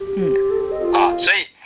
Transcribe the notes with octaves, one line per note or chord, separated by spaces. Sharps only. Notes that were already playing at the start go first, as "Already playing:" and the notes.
Already playing: G4
C4
A4
G4
D#5
F4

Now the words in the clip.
嗯，啊，所以